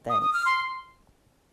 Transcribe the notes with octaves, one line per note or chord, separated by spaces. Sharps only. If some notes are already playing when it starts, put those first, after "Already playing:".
D#6
D#6
F6
C6